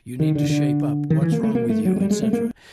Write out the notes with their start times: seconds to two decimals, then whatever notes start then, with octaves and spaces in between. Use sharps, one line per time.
0.20 D#3
0.35 D3
0.50 D3
1.10 D#3
1.21 E3
1.32 A#3
1.43 A3
1.55 A#3
1.69 A3
1.85 F#3
1.96 G#3
2.00 G3
2.10 G#3
2.22 A3
2.33 A#3